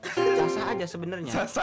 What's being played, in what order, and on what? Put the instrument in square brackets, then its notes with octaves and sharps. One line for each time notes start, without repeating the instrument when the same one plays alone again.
[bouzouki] A#2 G3 C4 F4